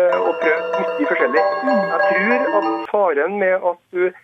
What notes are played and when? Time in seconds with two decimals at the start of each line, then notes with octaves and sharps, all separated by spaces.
0.09 E5 B5
0.25 B4
0.42 E5 B5
0.57 B4
0.73 E5 B5
0.88 B4
1.04 E5 B5
1.20 G4
1.36 D5 G5 B5
1.52 G4
1.67 D5 G5 B5
1.83 G4
1.99 D5 G5 B5
2.16 G4
2.31 D5 G5 B5
2.47 E4
2.62 A4 G5 B5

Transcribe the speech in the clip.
og prøvd mye forskjellig. Mm. Jeg tror at faren med at du